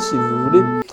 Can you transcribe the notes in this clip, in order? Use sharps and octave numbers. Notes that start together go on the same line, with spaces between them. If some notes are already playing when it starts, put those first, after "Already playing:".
Already playing: A4
A3
B2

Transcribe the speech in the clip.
si vous voulez.